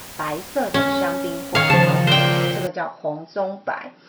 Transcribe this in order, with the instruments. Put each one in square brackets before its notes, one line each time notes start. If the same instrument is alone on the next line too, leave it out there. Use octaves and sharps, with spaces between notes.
[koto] C#4
[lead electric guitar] D#3 [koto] C#5 F5
[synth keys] C#3 F3 [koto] A5
[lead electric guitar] A#4 D5 [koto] C5 G5